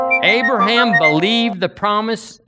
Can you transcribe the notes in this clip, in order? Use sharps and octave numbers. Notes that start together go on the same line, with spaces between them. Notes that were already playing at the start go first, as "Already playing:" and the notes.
Already playing: A#3 C4
D7
C7
A#6
A#3 D6
F6
A#6
C7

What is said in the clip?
Abraham believed the promise.